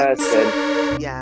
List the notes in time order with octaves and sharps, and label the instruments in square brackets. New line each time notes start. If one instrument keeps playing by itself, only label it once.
[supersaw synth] D4 A#4 C#5